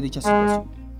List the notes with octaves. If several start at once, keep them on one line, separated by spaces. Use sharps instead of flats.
G#3